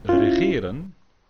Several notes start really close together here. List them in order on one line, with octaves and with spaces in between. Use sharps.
F4 C#4 E4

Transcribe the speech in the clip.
regeren,